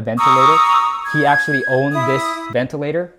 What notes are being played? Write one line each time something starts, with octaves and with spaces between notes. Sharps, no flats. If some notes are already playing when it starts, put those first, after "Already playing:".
A#5 C#6 D#6 E6
G#6
E4 D#6